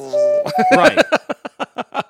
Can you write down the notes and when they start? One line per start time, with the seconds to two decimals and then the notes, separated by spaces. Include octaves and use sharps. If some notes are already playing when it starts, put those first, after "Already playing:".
0.13 D5
0.54 F#5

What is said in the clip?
right.